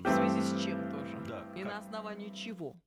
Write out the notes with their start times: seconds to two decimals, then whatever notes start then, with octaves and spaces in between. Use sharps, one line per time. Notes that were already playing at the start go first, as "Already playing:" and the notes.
0.05 G2 E3 A3 C4 G4